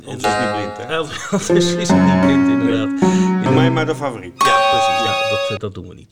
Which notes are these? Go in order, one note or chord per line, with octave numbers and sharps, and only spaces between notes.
G#2
F3
F#2
C#4
F#3
C3
C#5 G5 C#6 D#6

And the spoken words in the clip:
Anders is het niet blind, hè? Anders is het niet blind, inderdaad. Nee. Doe mij maar de favoriet. Ja, precies. Ja. Nou, dat, dat doen we niet.